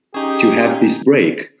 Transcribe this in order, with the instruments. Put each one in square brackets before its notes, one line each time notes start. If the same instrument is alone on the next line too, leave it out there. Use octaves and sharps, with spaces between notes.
[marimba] C#4 [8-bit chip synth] D#4 G#4 [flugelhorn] G4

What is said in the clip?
to have this break.